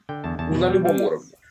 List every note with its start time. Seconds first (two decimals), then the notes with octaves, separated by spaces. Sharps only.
0.09 D3 G5
0.24 E2 A5
0.39 E2 A5
0.55 B2
0.70 G3
0.85 G3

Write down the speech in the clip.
на любом уровне.